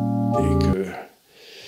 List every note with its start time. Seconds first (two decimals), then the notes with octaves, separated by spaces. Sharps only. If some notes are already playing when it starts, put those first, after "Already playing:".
Already playing: A#2 G3 A#3 C#4
0.35 E2 C#3 G3 C#4 G4